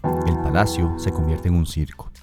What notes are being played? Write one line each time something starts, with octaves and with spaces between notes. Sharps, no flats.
E2 E3 F#3 G5 A5